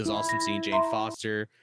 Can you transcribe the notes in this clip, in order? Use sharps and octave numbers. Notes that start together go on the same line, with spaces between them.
E4
A#6
E5 A#5 C6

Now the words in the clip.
was awesome seeing Jane Foster.